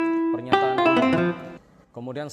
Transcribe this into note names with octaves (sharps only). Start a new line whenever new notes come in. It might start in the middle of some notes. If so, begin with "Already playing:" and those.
Already playing: E4
G4
F4
E4
B3
C4
E3
F3